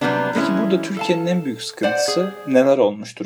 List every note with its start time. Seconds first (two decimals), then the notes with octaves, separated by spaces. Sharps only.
0.01 C3 F#3 G3 A#3 B3 D4
0.35 E3 G#3 C#4 E4
0.97 A4 F5 A5
1.83 C5 D5 F#5
2.08 G#4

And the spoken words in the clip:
Peki burada Türkiye'nin en büyük sıkıntısı neler olmuştur?